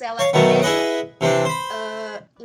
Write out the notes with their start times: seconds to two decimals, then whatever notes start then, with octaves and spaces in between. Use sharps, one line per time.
0.19 C#5 F5
0.33 B2 D#3 F#3 A3 B3
0.62 E4 G#4 B4 D#5 F#5
1.21 C3 E3 C4 D4
1.45 C5 B5